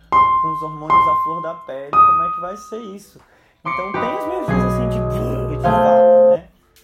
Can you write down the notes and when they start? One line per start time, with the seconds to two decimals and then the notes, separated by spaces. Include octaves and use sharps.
0.12 C6
0.90 C6
1.93 D#6
3.65 C6 D6 C7 C#7
3.94 G4 B4 D#5
4.47 B1 G#4 D#5 C7
5.63 A3 G#4 C5 F5